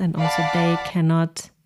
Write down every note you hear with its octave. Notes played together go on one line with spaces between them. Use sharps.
D5 F5 F#5 A5 B5 D6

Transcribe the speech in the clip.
And also, they cannot